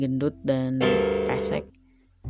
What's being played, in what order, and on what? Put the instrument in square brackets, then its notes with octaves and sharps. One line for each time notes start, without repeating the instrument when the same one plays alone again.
[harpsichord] D2 G2 A4 A#4 E5 C6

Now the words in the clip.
gendut dan pesek